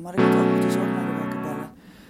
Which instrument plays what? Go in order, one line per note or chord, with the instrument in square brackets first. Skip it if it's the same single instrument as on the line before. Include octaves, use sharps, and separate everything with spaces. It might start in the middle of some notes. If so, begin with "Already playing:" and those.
[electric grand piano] B2 F#3 A3 C#4